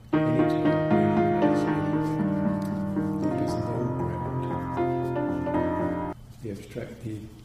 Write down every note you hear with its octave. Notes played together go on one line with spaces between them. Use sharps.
D#3 D#4
D#3 F4
D#3 D#4
G#2 F4
G#2 F4
D#3 D4
D#3
D#3
G2
G2
G2
D#3
C3 D#4
F4
D#4
F2
C3
F2
C3
F2
C3 F4
C3
D4
F2
D4
F2 D#4
F2 D4